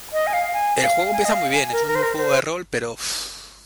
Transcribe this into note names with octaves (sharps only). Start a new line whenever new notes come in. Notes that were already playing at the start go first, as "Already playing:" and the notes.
D#5
G#5
F5
G#5
F5
G#5
D#5
F5
G#5
A#4
A#4
C5
A#4
C5